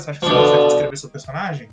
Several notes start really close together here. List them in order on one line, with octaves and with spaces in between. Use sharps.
F3 D4 B2 D3